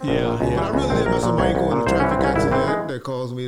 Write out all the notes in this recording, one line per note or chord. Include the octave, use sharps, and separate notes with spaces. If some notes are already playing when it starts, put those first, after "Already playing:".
Already playing: C4
A#1
A#2
C#2
E3
C#2
A#1 C4
A#1 A#4
A#2
C2 C#5
C2
A#2
C2 C5
C#4
E3
C4
C2 C#4
G#1 E4
E3 C4
G#3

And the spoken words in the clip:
Yeah, yeah. But I really did mess up my ankle in a traffic accident that caused me